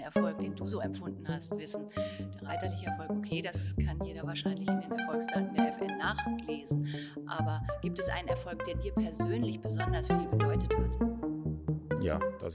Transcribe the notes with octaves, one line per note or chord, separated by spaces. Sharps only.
G#3 C#5
G2
G2
G2
G2
E3
G#3
G#3
G2 D#5
G2
G2
F5
F#5
G2
G2 G5
G#3
E3
G2
D2
G3
D3
G3
G3 F#5
A#3
G5
A#3
G5
G3
A#3 G5
G3
G#5
D2
G#5
A#3
A#3
D3
D3
D3
A2 G5
B1
D5
F3
C#5
B1
B1 C5
A2
C5
B1
A3
A2 F4
A2
A2
F#4
B1
F3 G4
A2
G#4
B1
A4
B1
A#3
D#3
D#2
D#3
D#2 B4
G3
C5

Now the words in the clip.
Erfolg, den du so empfunden hast, wissen. Der reiterliche Erfolg, okay, das kann jeder wahrscheinlich in den Erfolgsdaten der FN nachlesen. Aber gibt es einen Erfolg, der dir persönlich besonders viel bedeutet hat? Ja, dass